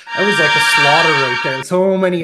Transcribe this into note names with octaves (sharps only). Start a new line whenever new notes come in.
A#5 D6 F6 G6 G#6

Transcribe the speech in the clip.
that was like a slaughter right there. So many.